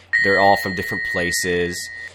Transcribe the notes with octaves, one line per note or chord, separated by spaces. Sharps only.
A#6 B6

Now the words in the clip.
They're all from different places.